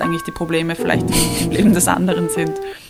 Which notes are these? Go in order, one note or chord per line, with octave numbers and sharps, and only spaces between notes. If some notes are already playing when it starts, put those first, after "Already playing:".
C#6 G6
B3 G4 A4 A#4
E2 G2 A#2 F#3
E1 A#1 A#3 D#4 B5
A4
G4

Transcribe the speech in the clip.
eigentlich die Probleme vielleicht im, im Leben des anderen sind.